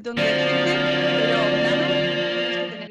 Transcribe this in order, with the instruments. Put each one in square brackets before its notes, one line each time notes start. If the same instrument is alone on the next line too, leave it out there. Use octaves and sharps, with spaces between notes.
[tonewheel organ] D3 F#3 C4 [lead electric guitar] F3 [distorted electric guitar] A#3 [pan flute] D5